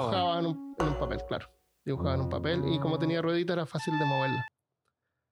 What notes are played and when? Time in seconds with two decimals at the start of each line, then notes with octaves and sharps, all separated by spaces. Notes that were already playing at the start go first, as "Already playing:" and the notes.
0.14 C#4
0.80 A#1 F#3
1.95 F2
2.48 C#3
3.80 A5